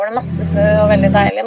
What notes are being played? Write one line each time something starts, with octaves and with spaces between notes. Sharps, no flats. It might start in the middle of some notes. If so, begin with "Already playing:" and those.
F2 C3 E3 G3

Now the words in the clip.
var det masse snø og veldig deilig.